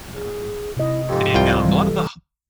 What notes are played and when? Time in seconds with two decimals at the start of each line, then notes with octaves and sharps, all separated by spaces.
0.14 G#4
0.77 C3 E4 D#5
1.09 F2 G#2 G4
1.34 C2 F4 G5
1.65 E3 G3
1.80 A4